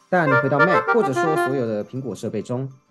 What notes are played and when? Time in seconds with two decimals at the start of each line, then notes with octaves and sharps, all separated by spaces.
0.26 C5
0.31 A#4 D5
0.59 A#4 D5
0.69 D5
0.73 A4 C5
0.87 G4 A#4
1.02 G4
1.16 F4
1.25 G4
1.35 F4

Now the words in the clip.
但回到 Mac，或者说所有的苹果设备中，